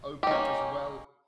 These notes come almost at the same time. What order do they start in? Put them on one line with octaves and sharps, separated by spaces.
G4 D#4 C#4 A#3